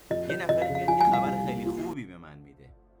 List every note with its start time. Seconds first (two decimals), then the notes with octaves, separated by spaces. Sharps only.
0.10 F2 D#5
0.29 F2 C#5
0.49 F2 D#5
0.62 F5
0.69 C#3
0.75 F5
0.88 F3 G#5
1.01 G#5
1.07 C2
1.14 F5
1.26 C2
1.45 A#3
1.65 F4